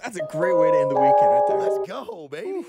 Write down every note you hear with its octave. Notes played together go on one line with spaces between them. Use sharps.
D#5
C5 B5
G#4 D5 G5 G#5
G4 D#5